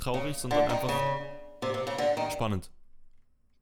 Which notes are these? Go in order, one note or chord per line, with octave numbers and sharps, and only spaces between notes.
C#3
D3
D#3
C#3
C3
C3
C#3
D3
D#3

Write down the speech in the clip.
traurig, sondern einfach spannend.